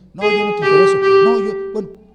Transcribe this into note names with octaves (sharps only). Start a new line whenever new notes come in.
G#4
G4
G4